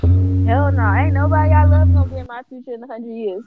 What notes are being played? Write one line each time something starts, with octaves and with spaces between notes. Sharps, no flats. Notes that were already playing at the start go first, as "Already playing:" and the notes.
F2
F#2
F2